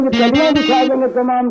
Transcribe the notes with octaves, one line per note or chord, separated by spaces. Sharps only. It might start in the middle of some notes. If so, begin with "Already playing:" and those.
A#3
C4
D#4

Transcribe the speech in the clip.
की कलियाँ बिछा देंगे तमाम